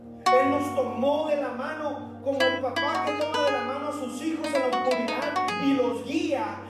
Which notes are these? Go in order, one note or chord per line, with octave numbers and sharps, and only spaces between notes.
F#4
E4
E4
F#4
G#4
A#4
B4
G#4
D#4
E4
F#4
E4
D#4
E4
F#4
G#4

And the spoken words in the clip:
Él nos tomó de la mano como el papá que toma de la mano a sus hijos en la oscuridad y los guía.